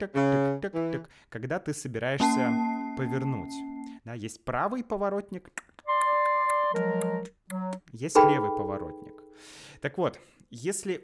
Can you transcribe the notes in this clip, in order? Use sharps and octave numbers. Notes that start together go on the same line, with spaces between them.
C#3
E3
A#3 C#4 A5 C7
D5 C6
F3 F#3 G#3 A#4
F#3
D#4 G#4 A4 B4 G5 B5